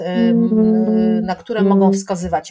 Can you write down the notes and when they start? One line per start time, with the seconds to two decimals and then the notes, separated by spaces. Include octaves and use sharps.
0.15 A#3
0.51 A3
0.87 A3
1.59 G3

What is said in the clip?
e, e, na które mogą wskazywać